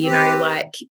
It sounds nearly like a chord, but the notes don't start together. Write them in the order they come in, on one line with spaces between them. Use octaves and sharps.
C4 G4 B4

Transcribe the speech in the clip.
You know, like